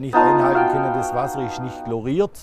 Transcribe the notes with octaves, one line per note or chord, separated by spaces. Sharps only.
B3 D#4 F4 A5
F#4 F5 G5